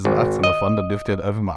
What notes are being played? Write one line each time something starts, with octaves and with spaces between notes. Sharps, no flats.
G#1
D#5